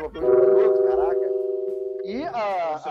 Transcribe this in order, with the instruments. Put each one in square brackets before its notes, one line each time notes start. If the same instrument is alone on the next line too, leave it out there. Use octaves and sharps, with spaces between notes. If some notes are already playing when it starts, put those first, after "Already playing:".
[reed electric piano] F#4 G4 B4 D#5